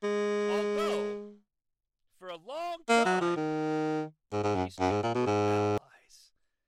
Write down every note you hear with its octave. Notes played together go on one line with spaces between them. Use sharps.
G#3
A#3
F#3
F3
D#3
G#2
G#2
F#2
F#2
G#2
A#2
B2
G#2